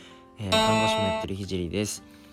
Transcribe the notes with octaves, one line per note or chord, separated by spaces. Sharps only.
A3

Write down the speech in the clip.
えー、看護師もやってるひじりです。